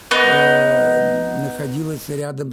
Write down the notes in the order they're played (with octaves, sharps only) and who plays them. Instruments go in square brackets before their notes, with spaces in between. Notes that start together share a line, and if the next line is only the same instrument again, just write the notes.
[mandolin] B3 D#4